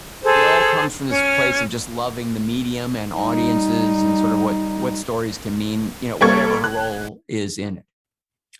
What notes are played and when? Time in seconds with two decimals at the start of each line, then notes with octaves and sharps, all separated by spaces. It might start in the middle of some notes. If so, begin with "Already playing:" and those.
0.24 G#4 A4 C5
1.09 C#4 F6
3.14 G3 D#4
6.21 G3 A#3 A4 C#6 G#6
6.64 F#6